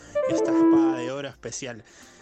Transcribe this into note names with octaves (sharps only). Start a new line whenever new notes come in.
D5
C5
E4
A4
E4